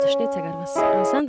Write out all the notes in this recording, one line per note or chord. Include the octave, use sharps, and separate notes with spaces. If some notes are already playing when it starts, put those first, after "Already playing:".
Already playing: C#4 C#5
E4 G#4 D#5